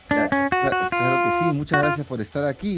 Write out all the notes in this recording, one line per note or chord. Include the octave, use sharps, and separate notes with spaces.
D4
C#4
F#4
F#4
F4
F#4
F4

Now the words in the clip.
Gracias. Claro que sí, muchas gracias por estar aquí.